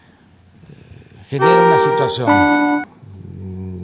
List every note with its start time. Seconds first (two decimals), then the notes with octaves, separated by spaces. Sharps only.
1.40 G4 A#4
2.28 D4 F#5 B5